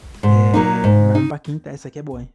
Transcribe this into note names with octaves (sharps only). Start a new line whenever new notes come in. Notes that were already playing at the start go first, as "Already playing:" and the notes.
G#2
F#3 A#3 D#4
G#2
D#4